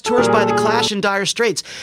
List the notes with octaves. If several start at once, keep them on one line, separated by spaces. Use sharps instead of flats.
A4
A#2 G3 A#4
G#4
A4
G#4
A4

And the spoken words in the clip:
tours by The Clash and Dire Straits.